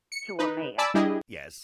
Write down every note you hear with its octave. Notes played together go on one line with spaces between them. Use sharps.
C#7
D#4 B4
D5 G#5 A5 B5 D6 E6
G3 D4 E4 G4 G#4 D#5